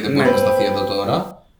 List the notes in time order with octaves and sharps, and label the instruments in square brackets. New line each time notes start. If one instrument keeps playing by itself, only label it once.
[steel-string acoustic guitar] C4 B4